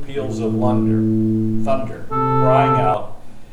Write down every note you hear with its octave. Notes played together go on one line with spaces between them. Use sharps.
A2
C3 A4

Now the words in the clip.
peals of thunder, thunder, crying out,